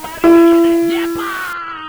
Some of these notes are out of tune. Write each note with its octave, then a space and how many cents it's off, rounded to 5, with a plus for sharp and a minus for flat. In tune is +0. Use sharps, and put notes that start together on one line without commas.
E4 +35